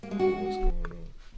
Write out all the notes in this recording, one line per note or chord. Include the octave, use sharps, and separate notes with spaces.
A#3
G#3
F#4